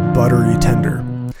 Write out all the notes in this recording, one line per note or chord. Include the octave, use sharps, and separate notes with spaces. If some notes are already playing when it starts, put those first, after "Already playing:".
Already playing: F2 D3 F3 F4
B2